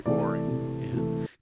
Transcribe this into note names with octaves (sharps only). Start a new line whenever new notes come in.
C3 E3 A3 D5
C3 E3 A3
C3 E3 A3